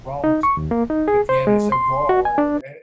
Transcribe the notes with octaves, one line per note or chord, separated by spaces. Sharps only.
D#4
C#6
D#2
A#3
D#4
G#4
C5
G#3
C6
F#4
G#5
D4